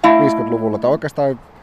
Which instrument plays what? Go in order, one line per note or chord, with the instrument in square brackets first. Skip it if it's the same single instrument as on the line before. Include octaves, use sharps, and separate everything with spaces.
[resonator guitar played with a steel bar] A3 E4 D#5 F5